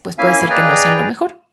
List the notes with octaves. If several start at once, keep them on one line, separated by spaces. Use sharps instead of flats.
A#3 C#4 E4 E5 F5 G#5
G#4 B4 D5 D#5 G5 A#5